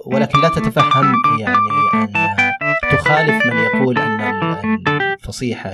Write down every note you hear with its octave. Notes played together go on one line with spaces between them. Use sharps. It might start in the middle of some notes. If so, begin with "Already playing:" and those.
A3
D3 D6
A3
D3 D6
D6
G3 B3 E6
D6
D3 D6
B3
D6
D3 D6
A3
E3 A5
B3 G5
D3 E5
B3 D5
E3 B4
A4
A3 A4
D5
E3 B4
A3
D3 A4
B3
E3
A3
D3 A4
G4